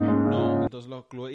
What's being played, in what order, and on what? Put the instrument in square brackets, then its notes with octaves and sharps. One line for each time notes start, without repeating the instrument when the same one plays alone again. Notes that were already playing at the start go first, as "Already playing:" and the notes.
Already playing: [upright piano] G#2 D#4 [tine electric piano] A#3 C#4
[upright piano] G#3
[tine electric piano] C#4
[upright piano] C#3
[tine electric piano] F4
[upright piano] C#3